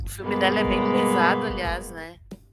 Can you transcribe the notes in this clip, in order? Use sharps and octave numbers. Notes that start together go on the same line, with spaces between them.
B2 G3 G#3 A#3 B3